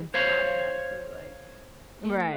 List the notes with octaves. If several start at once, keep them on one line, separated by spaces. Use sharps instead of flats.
C5 C#5 F5